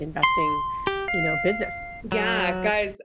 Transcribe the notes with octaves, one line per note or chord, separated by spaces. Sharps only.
C6
G4
F5
F#3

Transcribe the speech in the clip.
investing, you know, business? Yeah, guys,